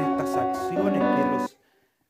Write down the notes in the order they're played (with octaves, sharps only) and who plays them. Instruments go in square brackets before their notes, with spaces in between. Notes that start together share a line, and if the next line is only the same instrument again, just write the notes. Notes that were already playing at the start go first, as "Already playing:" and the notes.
Already playing: [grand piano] C#4 [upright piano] F#4
[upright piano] F#4
F#4
F#4
[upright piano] G3 [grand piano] D4
[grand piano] C#4
[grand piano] B3 D4 [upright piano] C#5
[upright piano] C#5